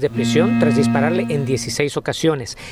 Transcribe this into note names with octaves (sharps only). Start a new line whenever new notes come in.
A#2 A#3